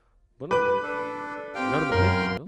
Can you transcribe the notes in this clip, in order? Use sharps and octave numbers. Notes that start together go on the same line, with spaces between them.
B4 D6 F#6
D4 A4
C4 G4 F5 G5
F#2 A#4 F5 G5 C6